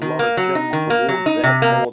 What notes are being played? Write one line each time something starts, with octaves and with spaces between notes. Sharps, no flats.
D#3
A#3
F#3
D#4
D#3
A#3
F#3
D#4
C3
A#3